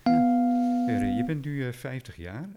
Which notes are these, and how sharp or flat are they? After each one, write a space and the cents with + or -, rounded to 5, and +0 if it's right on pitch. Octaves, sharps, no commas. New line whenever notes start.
B3 +0 F5 +0